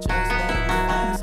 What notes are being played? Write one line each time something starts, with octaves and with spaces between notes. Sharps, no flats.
F#3
B3
E4
F#3
F#3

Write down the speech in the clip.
Just bought a new ass,